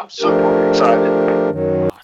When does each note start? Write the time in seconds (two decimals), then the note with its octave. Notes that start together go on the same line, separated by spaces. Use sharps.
0.20 F3 A3 D4 G4 A#4
1.50 F#2 D#3 F#3